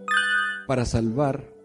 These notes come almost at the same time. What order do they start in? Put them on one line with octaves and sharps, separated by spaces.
D#6 A6 G6 F#6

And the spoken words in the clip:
para salvar